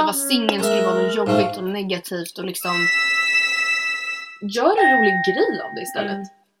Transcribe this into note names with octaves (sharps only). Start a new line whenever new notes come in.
C#4
G#3 A#4 E5
G#2 A3 F5
E6 B6
G5 A#6